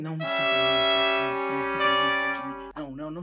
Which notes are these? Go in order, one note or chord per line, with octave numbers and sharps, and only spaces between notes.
G3 C#4 G4 E5
D5